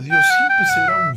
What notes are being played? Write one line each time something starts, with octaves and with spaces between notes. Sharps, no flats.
G5
F#5
G5
F#5
E5